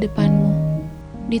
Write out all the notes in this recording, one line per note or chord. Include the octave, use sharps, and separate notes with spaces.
D#3